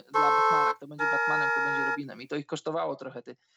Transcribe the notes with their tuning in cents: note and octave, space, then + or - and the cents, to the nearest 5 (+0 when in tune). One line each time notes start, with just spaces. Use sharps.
A4 +0 C5 -15 C#6 -30
A#4 +0 G#5 +35